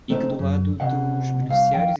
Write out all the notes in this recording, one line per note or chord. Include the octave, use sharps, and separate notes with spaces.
A3 C4 D#4
F#2
C3 D#5 F#5
C2 F5
F3 F5 G5